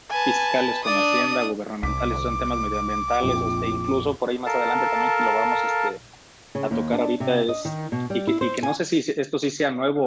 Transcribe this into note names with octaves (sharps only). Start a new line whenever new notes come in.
B4 G#5 A5
D4 D5 D#6
C2 D6 B6
A#1 F2 G5
A4 A#4 F5 A5
C#3
D#2
D4
C3
D#5
D#3
B2
G3
E4
C5
G#5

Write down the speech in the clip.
fiscales con Hacienda, gubernamentales, son temas medioambientales, este, incluso por ahí más adelante también que lo vamos este, a tocar ahorita es, y que, y que no sé si esto sí sea nuevo